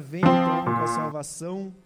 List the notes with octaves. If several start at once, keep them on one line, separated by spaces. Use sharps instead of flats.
F3 C4
A#2